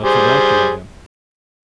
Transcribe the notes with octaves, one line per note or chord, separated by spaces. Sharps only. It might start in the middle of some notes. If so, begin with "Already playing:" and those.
G3 G#4 C5